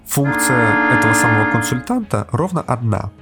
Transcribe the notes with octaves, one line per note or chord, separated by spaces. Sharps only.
D3 A#3 D4 D#4 F4 G#4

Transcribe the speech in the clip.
Функция этого самого консультанта ровно одна.